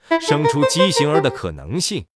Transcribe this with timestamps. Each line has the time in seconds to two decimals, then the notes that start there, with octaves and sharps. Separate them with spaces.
0.11 E4
0.28 A4
0.44 A#4
0.62 C5
0.79 C5
0.96 A#4
1.14 G4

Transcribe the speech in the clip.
生出畸形儿的可能性。